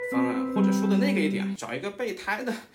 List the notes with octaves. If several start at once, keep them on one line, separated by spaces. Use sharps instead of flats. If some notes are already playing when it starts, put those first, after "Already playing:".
Already playing: B4
C4
G3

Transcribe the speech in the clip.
方案，或者说的那个一点，找一个备胎的